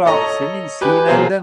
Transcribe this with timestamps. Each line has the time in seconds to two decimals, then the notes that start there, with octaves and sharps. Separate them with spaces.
0.05 A4 C#5 D#5 A#5
0.81 G4 B4 G5 G#5
1.08 B2 F#3 A#3 G#4 C5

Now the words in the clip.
Rab senin sinenden